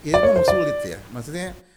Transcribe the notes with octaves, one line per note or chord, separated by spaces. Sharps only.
D5
C#5
C5
D5